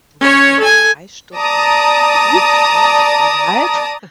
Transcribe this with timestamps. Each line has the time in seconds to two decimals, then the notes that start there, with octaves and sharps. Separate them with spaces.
0.21 C#4 C#5
0.60 A4 G#5
1.38 D5 A5 A#5 D#6